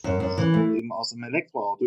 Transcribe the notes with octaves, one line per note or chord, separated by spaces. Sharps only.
F#2
F#2
E3
A3